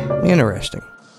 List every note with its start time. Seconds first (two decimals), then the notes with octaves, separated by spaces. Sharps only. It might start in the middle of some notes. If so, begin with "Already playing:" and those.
Already playing: C#2 B2 A3 C#5
0.10 D5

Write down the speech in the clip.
Interesting.